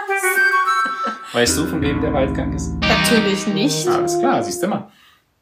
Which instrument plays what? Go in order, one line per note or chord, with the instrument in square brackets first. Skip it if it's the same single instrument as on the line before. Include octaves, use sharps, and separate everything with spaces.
[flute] G4
F#4
G6
C#6
E6
[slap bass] E2 [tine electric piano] C4 D#4 G4
[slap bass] A1 D2 A2
[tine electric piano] E3 G3 [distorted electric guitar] D#4 G4
[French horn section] D#3
F4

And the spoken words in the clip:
weißt du, von wem der Waldgang ist? Natürlich nicht. Alles klar, siehst du mal.